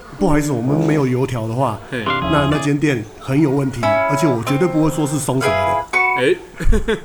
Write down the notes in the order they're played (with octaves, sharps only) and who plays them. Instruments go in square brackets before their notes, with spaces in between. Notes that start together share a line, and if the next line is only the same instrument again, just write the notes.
[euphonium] D4
C#2
[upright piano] C3 [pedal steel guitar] E3 D4 F5 [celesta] C6
[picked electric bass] F1 D#2 F3 [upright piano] C#4 E4 [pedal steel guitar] G#4
[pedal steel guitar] G#4 D5
[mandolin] C#4 E4 E5 B5
C4
E4 G#4 B4 F5
F#4 B4 C#6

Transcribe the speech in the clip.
不好意思，我们没有油条的话，那那间店很有问题，而且我绝对不会说是松什么的。哎、欸，